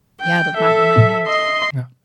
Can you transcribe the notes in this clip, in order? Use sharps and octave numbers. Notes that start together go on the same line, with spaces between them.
G5
A4 E5
D#5 C6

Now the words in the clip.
ja, dat maakt bij mij niet uit. Ja.